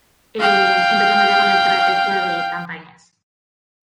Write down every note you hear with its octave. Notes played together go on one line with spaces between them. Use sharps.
F5 G5